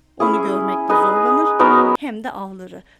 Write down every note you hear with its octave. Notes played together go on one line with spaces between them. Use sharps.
C#4 E4 G#4
D#4 G#4 B4 D#5
F#3 B3 D#4 A#4